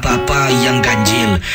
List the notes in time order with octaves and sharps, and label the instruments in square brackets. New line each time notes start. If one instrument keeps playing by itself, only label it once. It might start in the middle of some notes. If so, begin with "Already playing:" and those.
[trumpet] C#4 [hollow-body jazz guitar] F#4
[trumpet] C#4 [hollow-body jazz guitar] G4
[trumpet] C#4 [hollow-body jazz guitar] B4
[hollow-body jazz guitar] E4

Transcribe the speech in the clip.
apa-apa yang ganjil,